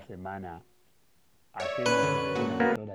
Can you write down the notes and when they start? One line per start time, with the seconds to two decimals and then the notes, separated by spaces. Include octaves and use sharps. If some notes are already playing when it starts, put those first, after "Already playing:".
1.60 C#5 D5 E5
1.86 C#4 B4
2.03 D3
2.35 A#2 F#4
2.60 A#3 B3